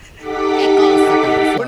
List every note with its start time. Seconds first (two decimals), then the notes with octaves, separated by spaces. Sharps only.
0.16 D#4 G4 A4 F#5 D6 B6